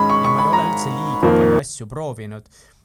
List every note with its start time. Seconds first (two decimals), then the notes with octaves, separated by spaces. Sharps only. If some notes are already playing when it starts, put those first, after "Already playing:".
Already playing: G#2 D#3 G#3 C#4 B5
0.10 C#6
0.24 C#6
0.38 B5
0.53 A#5
1.23 F2 D#3 A#3